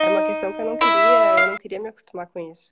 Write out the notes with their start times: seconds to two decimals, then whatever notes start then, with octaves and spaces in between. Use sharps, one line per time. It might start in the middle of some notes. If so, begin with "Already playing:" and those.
Already playing: D#4 D#5
0.81 E4 E5
1.37 F5